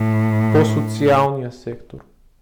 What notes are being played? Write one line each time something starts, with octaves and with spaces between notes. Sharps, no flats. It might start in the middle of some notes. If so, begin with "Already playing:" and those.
Already playing: A2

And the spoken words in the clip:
по-социалния сектор.